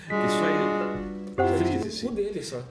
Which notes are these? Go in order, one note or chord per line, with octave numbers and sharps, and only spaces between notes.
G3 G#3 D4 F4 F#4 B6
B4
F#2 C3 C4 E4 F4 G4 C5 F#5